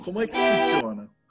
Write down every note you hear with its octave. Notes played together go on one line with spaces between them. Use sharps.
B3 E4 G4 G5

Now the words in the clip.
como é que funciona?